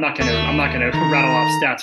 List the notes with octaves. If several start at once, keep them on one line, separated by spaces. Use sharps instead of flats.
D#2 A3
D#3 A#5